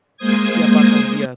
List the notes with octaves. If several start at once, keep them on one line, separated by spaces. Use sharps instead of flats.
G#3 A#3 C5 D#6 G#6